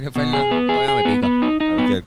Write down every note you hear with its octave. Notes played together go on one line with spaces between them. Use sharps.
B2
G#4
B3
G#4
G#4
B3
B3
D#4
D#4
B3